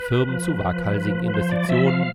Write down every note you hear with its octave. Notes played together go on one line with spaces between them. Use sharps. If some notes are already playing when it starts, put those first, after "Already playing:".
Already playing: B4
F3
F3
F3
B4
F3 C5
D5
F3 E5
F5